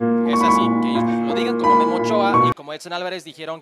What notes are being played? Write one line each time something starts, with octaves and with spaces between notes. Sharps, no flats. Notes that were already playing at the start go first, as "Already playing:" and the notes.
Already playing: A#2 A#3
A#3
C#6
B5
C#6
A#2
A#2
A#3
A#3 B5
A#2
B2 C#6